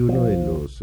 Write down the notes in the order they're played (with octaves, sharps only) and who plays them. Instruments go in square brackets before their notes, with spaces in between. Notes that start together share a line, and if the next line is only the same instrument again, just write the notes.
[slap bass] F3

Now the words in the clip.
uno de los